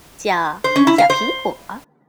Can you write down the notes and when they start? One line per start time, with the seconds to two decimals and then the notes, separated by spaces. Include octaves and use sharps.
0.64 C5
0.76 C#4
0.87 E4
0.98 F5
1.10 C5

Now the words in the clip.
叫小苹果，